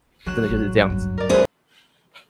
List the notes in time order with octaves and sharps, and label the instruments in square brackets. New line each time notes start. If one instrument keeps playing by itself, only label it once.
[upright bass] D3 [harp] F#3 F#6 E7
[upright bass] A1
D2 G2
[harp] A#4 D5
[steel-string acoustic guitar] D#2 G#4 C5 [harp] B4 E5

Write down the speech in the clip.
真的就是这样子。